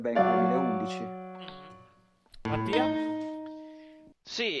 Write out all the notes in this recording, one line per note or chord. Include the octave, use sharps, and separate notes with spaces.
F#3 D5 F5
A2
D#4